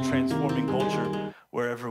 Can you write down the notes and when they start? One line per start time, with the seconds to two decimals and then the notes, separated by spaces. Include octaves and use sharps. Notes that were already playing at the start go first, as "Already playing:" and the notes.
Already playing: C3 C4
0.12 C3
0.30 D#3 A#3
0.49 D#3 C4
0.68 G3 G#3
0.80 G#3
0.86 D#3
0.93 A#3
1.05 G3 A#3
1.13 G#3